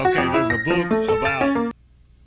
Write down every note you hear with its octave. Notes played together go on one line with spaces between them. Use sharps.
F#4
F2
E4
A#6
F3
A3
A4
A6
C#4
A#3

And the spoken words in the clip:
okay, there's a book about